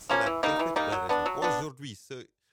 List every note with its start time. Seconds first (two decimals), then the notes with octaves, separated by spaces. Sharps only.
0.09 F3 A#3 C#4
0.26 E3
0.43 G3 A#3 D#4
0.59 E3
0.76 G3 A#3 D#4
0.92 F#3
1.09 B3 D4
1.26 F#3
1.42 B3 D4